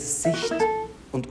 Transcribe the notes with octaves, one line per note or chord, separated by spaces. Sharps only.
E5
F#4
A#4
E4
A4